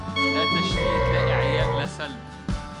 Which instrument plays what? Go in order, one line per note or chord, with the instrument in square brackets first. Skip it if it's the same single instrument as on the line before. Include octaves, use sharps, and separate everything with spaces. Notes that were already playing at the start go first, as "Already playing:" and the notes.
[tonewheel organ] C#4 A4 [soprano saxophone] C#6
[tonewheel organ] E3 F3 G3
[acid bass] D#1 [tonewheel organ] A#4 C#5 B5 [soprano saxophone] C5
[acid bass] B1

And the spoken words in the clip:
لا تشتيت لا إعياء لا سلب.